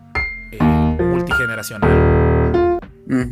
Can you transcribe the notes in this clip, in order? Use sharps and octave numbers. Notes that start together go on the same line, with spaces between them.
C7
D#2
F3
F6
D#1
F4